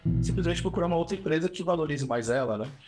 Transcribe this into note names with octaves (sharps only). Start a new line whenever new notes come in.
A#1 B2 E3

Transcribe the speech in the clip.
simplesmente procurar uma outra empresa que valorize mais ela, né?